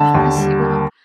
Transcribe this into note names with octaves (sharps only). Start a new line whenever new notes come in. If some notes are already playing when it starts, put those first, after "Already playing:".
Already playing: D3 A5
D#2
G3
A#3